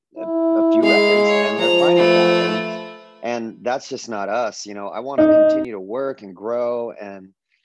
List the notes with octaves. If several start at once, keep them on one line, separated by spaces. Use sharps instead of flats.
E4
G#3 E4 F5
C#5
F3 A#5
A3 B4
D#4